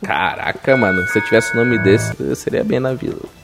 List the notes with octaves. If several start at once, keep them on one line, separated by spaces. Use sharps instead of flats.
D#6
F#6 C#7
A#4 C6 D#6 G#6 C#7
A1 E2 A2
D5 D#5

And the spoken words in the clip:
Caraca, mano. Se eu tivesse o nome desse, eu seria bem na vida.